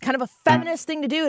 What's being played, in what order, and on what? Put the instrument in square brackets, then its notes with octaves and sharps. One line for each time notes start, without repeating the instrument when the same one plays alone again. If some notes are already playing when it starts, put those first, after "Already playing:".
[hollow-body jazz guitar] B2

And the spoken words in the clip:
kind of a feminist thing to do